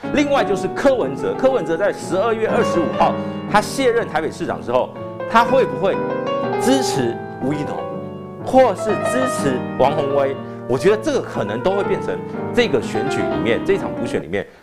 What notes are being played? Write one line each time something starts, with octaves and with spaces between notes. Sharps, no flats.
G#2 D#3 G#3 C#4
D4
F#4
B2 G3 A#3
F2 C3 D#3 F#3 A3 G#4
A4
G4
C3 F3 A3 G#4
A#2 F#3 A3
G2 D#3 G#3 C5
C#5
C5
D5
G2 D#3 G#3 C#5
F#2 D3 G3 A#3
F#2 C#3 E3 A3
B2 G#3
A2 F3 A3 C#5
C5
B4
C5
F#2 D#3 G#3 B4
C3 D#3 G3 A#3 B4
C5
C#5
B2 G3 A#3 G4
G#4
G4
G#2 E3 A3
G2 D#3 F#3 G4
B4
C5
C#5
G2 D3 F#3 A3
A2 F#3 A3
E5
G#2 D#3 F#3 A#3 D#5
E5
D#5
D#5
G2 D#3 G3 A#3
A#2 G3 A#3 D5
C#5
D5
A#2 G3 A#3
D5
A#2 F3 A3 C#5
A#2 F#3 A#3 B4
B4
A#4
A#4
G#4
F#2 D#3 G#3 A4
G#2 D#3 G3 A#3
B2 G#3
G4
F4
E4
E2 C#3 E3 G#3 D#4
C#4
B2 F#3 A#3 D4
C#4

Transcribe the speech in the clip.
另外就是柯文哲，柯文哲在十二月二十五号他卸任台北市长之后，他会不会支持吴怡农？或是支持王鸿薇，我觉得这个可能都会变成这个选举里面这场补选里面